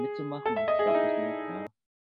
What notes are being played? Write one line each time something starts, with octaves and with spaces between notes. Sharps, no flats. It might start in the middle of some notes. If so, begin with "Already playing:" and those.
Already playing: G#4
A4
E5
D#5
G#4
E4
D#4